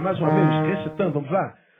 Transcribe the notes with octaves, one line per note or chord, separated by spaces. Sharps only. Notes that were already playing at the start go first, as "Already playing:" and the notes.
D#3